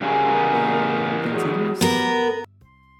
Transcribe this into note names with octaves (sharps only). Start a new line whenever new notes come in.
G2 C#3 F#3 G3 A#3 G#4
E2 B3 D#4 A#4
F#3 G3 G#4
B3 G4 A#4